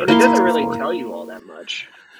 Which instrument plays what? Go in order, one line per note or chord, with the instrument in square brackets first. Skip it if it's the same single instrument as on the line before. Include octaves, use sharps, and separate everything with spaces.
[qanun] A#3 E4 F5 C6